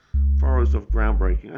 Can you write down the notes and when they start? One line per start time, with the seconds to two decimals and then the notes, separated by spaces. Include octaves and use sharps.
0.14 C#2
0.90 G#1